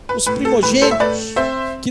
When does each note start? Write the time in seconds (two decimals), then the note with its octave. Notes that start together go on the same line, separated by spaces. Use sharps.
0.09 B4
0.26 A2 B4
0.45 A4
0.63 A2 B4
0.82 A4 C5
0.91 E5
1.00 A3 B4 D5
1.36 C4 C5 E5